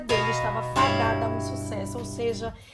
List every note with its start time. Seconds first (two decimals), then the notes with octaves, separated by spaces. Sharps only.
0.09 B2 B3 D#5 F5 A#5
0.76 G2 E4 C#5 F5 B5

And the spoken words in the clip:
dele estava fadada a um insucesso, ou seja,